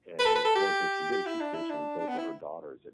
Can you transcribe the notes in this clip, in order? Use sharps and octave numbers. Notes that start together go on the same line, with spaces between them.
B4
A4
B4
A4
G4
G4
E4
D4
E4
D4
D4
B3
E4